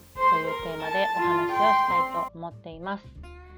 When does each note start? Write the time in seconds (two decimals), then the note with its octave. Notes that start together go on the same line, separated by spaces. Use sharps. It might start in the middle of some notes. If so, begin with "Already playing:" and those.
0.16 C5 C6
0.48 A#4
0.82 A5
1.15 F4
1.52 G5 C6
1.91 C4